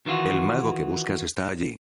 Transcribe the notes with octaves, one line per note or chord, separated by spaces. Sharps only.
D#3 E3 F4 F#4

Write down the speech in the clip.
El mago que buscas está allí.